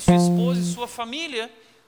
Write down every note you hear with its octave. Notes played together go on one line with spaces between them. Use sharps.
F3